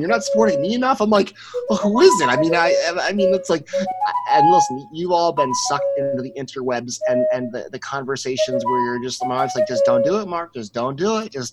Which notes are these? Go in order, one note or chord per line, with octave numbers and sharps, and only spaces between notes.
C#5
C#5
B4
C#5
D#5
B5
B5
B5
D#5
B4
C#5
C#5
C#5
F#5
G#5
B5
G#5
B5
B5
F#5
C#5
D#5
D#5
C#5
B5
F#5
F#5
D#5
C#5